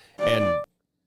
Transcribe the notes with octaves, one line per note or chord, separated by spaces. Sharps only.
D5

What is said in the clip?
and